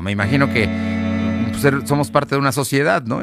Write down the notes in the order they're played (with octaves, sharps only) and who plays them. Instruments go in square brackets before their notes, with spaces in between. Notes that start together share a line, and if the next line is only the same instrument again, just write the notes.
[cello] F#2 A3